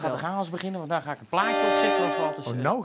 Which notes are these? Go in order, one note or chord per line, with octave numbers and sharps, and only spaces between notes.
D4 G4 D5 D#5 F5